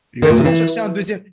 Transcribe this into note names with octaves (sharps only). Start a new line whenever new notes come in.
D#3
A#2
C3
E3